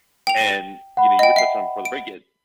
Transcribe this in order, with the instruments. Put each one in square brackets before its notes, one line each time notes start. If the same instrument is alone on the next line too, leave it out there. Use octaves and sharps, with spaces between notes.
[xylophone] G5 F7
[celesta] F#5 B5
[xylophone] D#5 G5
E5 C7
D7